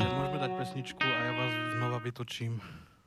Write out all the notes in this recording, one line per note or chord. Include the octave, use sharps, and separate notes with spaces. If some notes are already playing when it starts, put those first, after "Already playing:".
F#3
D#4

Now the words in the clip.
Dobrý můžeme dať pesničku a já vás znova vytočím.